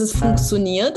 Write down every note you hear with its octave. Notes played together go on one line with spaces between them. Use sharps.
C3
C#3
B2